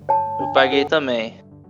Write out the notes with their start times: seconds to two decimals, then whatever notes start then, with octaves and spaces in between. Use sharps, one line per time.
0.09 C#5 A5
0.40 D4
0.56 F#5
0.72 A4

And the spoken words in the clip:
Eu paguei também.